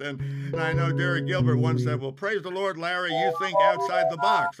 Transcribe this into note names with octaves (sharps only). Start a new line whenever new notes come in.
C#3
B4
C#3
B2
B4 E5 F#5 G5
G#5 D6
D5 D#5 G5 B5
G4 F5 B5
C5 E5 F#5
F5 A5 B5 F6